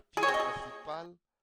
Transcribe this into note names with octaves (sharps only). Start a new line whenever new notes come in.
G#4
C#5
C4
D#5
G#4